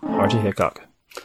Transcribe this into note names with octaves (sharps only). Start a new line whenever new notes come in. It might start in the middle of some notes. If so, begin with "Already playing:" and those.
A3 C4 C#4 D#4 A4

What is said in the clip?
Archie Hickok.